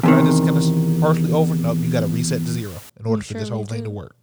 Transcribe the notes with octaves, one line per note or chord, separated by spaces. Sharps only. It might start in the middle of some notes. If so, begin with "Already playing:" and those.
E2 C3 D#3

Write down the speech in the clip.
Can I just kind of partially over? Nope. You got to reset to zero in You order for this whole thing to work.